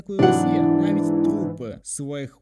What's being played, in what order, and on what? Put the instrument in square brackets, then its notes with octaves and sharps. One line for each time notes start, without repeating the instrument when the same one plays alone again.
[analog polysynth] G#2 E3 [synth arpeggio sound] C3 F#3 [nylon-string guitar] D4 F#5 [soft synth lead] E4